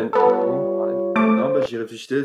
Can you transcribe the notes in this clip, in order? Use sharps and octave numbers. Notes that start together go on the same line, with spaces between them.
G3 B3 F4 A4 C#5
A3 C5 D6